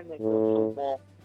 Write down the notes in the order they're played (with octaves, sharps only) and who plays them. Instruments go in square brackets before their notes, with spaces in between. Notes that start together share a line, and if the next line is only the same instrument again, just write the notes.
[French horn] A2